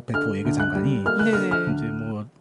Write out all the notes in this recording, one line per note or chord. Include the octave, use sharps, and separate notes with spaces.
D3 F6
D2
F#6
G3
A#3 F6
F#6
D3 F6
F6
D2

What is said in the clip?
벨푸어 외교장관이 네네. 이제 뭐